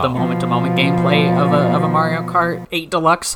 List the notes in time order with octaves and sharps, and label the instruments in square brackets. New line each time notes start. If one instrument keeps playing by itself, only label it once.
[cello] B2 F3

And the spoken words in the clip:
the moment to moment gameplay of a of a Mario Kart Eight Deluxe.